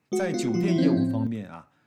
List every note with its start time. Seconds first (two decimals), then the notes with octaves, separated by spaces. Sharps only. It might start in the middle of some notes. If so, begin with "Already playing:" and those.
0.12 G#3 F#4
0.34 B3 F4
0.54 F3 F4
0.68 E4
0.76 F3 C4
0.82 C#4
0.97 A2 C4